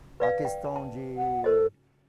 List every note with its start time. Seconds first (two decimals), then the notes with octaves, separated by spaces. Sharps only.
0.20 B4 D5 F5
0.45 G5
0.76 A5
1.17 F#5
1.44 A4 A#4 C5 D#5